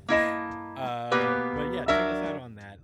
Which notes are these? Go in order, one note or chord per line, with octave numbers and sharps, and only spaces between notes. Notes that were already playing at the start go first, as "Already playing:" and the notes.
A#3 E4 D#5 A5
B2 A#3 B3 G4 B4
F#3 D4 A#4 E5